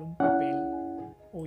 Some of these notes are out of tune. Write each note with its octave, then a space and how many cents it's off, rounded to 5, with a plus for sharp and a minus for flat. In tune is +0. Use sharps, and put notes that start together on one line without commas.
C#4 +35 E4 +20 F#5 +0